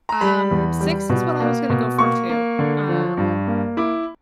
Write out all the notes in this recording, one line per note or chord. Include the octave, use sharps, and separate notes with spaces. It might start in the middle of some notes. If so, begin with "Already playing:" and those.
A#5
G3 B5
E2
G3
B2
A#3
B2
A#3 C#6
A#3
D3
F3
G2
A#3
E4 D6